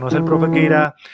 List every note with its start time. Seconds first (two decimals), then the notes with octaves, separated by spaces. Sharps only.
0.11 E3
0.32 E3
0.52 C#4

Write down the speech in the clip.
No es el profe que irá